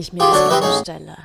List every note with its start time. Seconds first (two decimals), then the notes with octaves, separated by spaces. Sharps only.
0.20 F4 G4 G#4 G5
0.32 D3 F#3 D4 C#5 D5
0.49 C4 G4 B4 D#5 E5
0.62 A1 D#4 G#4 C#5